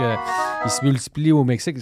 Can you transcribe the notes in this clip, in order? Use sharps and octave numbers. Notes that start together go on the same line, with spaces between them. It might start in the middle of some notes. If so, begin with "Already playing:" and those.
Already playing: A#3
B5
F#4
A#5
D#4
G#5
B3 E5